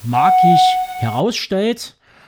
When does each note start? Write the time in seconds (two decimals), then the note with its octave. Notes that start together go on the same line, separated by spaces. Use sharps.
0.14 F#5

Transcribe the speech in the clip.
markig herausstellt.